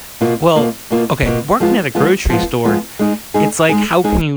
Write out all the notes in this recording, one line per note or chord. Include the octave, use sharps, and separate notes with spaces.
B2 A#3 F4
B2 A#3 F4
B2 A#3 F4
B2 A#3 F4
F3 G#3 B3 F4
F3 G#3 B3 F4
F3 G#3 B3 F4
F3 G#3 B3 F4
G#3 D#4 G#4
G#3 D#4 G#4
G#3 D#4 G#4
G#3 D#4 G#4